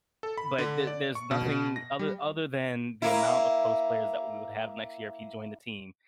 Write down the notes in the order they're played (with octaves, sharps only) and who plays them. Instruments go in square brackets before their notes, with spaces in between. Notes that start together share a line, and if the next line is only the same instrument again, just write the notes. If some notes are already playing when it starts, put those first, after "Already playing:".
[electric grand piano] A4
B5
D3
D5
C#6
B2
A#6
G3
[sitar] A#3 E4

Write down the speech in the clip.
But there, there's nothing other other than the amount of post players that we would have next year if he joined the team.